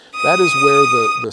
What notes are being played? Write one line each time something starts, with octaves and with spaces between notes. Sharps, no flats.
D#6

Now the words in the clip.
That is where the, the